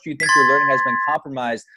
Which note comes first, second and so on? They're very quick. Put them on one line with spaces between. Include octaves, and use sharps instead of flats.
B6 G#6 A6 C6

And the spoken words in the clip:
do you think your learning has been compromised